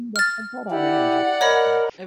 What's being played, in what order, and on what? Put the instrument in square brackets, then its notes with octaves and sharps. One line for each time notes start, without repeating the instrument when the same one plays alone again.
[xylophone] F6 A6
[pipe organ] E4 G4 [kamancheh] D5 F#5
[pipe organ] A#4 [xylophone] C#5 D#5 B5